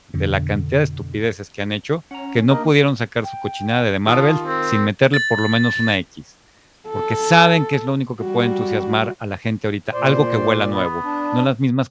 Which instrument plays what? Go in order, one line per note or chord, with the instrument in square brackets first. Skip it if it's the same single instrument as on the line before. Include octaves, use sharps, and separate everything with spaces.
[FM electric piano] F2 B2 D3
[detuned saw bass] C#4 [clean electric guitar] F#5 A#5
[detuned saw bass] A#3 [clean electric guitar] D4 G4 [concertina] D#4 A#4 D#5
[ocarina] G5
[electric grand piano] D#3 F4 [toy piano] G4 D#6 [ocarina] A5
[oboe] C4 [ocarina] A#4
[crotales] A6
[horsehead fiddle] A4
G3 F#4
[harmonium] A#2 D5 [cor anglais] C5
[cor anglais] B3
[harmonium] D4